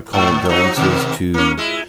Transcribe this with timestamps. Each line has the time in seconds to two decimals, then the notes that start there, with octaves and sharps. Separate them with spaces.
0.13 G#2
0.49 F3 F#3 D#4
0.75 G#2 B2 D#3
1.34 A#3 C#4
1.57 G#3 E4